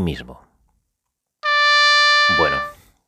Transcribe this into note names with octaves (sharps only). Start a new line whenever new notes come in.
D5